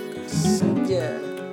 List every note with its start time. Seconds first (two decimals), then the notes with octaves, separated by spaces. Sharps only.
0.17 D#4
0.32 D#3 G#3 C#4
0.44 G#3 A3 F#4
0.60 A2 C3 F#3 G#3 E4
0.75 B3 C#4 D4
0.90 B2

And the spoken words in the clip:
saja